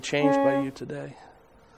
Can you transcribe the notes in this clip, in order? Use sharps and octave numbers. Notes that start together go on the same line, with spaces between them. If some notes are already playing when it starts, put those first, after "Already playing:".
C#4 G#5 C#6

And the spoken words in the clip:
changed by you today.